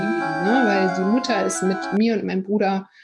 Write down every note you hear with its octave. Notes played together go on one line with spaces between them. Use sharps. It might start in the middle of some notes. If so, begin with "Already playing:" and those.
Already playing: E4 G5
C#4
E4 F#5
C#4
F5
G#3
E4 E5
E4 F#5
G5
F#5
C#4 G5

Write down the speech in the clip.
Leben, ne? weil die Mutter ist mit mir und meinem Bruder